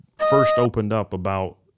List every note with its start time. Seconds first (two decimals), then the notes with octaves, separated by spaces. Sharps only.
0.20 D#5